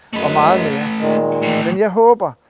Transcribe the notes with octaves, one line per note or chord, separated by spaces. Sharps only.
F#2 G#3 A3 B4
A#2 D#3 G#3
A2 E3